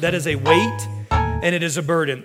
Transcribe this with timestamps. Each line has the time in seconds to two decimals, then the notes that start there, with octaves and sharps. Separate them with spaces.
0.07 C#3
0.30 G#2
0.46 A#4 B4 G#5
1.11 D1 D#2 A4 A#4 G#5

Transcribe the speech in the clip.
That is a weight and it is a burden.